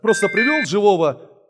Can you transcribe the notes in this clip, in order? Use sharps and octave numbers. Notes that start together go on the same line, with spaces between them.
G6
C7
A6 D7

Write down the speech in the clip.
просто привел живого